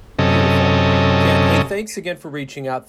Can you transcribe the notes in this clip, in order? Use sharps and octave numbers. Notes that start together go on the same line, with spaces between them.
F#2 C3 C#4 A4 D#5